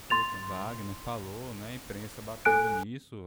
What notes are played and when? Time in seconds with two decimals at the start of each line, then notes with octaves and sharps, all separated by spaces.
0.10 C6 A6 F7
2.45 A4 G#5 F#6 D7